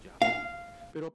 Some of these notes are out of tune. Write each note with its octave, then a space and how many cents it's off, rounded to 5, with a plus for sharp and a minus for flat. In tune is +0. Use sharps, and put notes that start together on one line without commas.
F5 -10